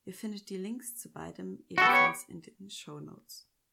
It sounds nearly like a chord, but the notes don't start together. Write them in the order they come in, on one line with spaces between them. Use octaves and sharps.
F#4 A4 B3 G4 C#5